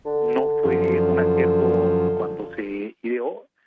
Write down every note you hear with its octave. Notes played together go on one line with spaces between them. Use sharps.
D3
F#2 F3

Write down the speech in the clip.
no fue un acierto cuando se ideó,